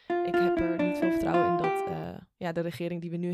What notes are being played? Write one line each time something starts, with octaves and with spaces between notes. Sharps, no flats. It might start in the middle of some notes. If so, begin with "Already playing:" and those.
F4
F4
E4
D4
E4
F4
G4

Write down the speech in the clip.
ik heb er niet veel vertrouwen in dat uh, ja, de regering die we nu